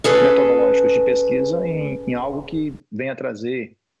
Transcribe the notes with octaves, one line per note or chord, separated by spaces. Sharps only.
C#4 G#4 A4 B4